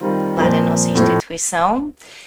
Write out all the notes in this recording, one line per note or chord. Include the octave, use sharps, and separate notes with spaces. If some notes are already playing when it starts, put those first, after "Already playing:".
Already playing: D#3 G3 C4 F4
A#2 F3 C4
A2 F3 C4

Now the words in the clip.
lá da nossa instituição.